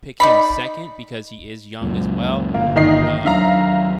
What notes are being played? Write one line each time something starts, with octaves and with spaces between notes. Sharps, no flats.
D#4 D5 B5
C#2 F#2 A#2
G1 A#2 A#3
D#3 D#4 C7
D#2 F#3 D4 E5 F5 A#5